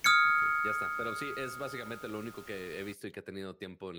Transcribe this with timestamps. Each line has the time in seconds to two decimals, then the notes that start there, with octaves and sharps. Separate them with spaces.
0.04 D#6 F6 G#6 C#7